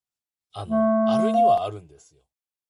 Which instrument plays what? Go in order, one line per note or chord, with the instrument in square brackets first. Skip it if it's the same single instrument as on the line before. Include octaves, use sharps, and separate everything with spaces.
[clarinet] A3
[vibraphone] F5